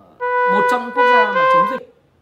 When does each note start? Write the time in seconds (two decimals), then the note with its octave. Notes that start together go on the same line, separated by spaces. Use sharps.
0.22 B4
0.97 B4
1.35 C5